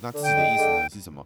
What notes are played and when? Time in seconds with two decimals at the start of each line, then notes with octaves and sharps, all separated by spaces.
0.13 D3
0.24 G5
0.35 G#3
0.56 D3